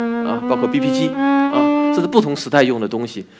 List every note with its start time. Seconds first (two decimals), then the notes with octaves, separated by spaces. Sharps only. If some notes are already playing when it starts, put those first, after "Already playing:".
Already playing: A#3
0.41 B3
0.79 C4
1.16 C#4
1.53 D4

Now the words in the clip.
啊，包括 BP 机 啊，这是不同时代用的东西。